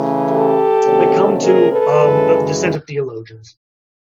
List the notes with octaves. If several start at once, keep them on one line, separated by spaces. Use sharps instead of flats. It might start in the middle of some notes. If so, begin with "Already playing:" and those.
Already playing: C#3 E3 A3
G4 A4
C3 D#3 F#3 A#3 C#4
G#4 A#4
A4 B4
F#2 C#3 E3 G#3